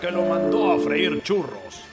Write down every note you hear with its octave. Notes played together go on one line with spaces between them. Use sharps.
G3 D4 F4 C#5 E5
D4 F4 A4
A3 D4 A4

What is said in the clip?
que lo mandó a freír churros?